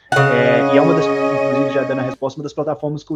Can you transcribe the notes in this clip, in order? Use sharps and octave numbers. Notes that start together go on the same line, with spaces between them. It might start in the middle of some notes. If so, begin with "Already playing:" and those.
C#3 C#4 C#5 D#5 F#5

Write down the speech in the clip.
é, e é uma das, inclusive, já dando a resposta, uma das plataformas que eu